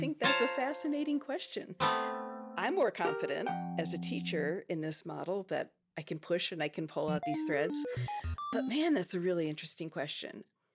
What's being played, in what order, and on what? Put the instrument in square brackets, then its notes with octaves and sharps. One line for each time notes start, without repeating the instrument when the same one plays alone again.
[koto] F4 C5 C#5 A5 A#5
A3 B3 C4
[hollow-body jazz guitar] G4 A#4
F2 F3 F#5 G5
[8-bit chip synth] F3
F5
D#4
A4
D4
B4
B2
G#5
E2
D6
C4